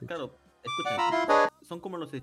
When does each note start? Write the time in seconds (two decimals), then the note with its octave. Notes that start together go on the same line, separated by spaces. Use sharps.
0.67 D6
0.85 D5 F#5 D6
0.98 F4 A#5 B5 E6
1.11 E4 F4 C6
1.29 D4 G#4 B4 C#5 D#5